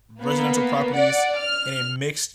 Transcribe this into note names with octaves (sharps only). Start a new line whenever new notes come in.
A#3 B3
D5 F#5
F6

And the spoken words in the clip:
residential properties in a mixed